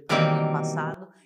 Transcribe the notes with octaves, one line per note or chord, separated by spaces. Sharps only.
B2 D#3 E3 G3 A#3 C4